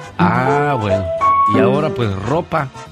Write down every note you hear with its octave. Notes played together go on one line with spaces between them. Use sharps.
F3
A4
E5
C#6
G3